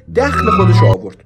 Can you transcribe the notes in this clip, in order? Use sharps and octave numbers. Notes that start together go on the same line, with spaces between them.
E2
E6
F#3 D#6
C#6
A2 B5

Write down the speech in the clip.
دخل خودش رو آورد.